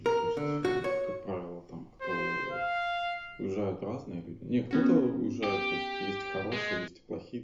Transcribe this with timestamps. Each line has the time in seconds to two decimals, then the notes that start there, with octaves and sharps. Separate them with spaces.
0.06 A#4
0.37 D3
0.65 F#4
0.84 C#5
2.02 C5
2.51 F5
4.71 B3 C#4 F#4
5.44 G4
6.53 G#3